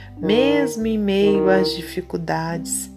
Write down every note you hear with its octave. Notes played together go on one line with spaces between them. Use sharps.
D#3
D#3